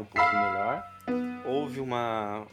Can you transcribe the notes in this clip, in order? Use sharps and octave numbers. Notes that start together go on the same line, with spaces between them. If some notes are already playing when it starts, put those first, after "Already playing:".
F5 B5 E6 B6 C7
B3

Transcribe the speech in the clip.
um pouquinho melhor. Houve uma,